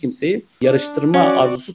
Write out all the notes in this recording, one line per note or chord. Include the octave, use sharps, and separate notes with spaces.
D4
C#4 F#4 D5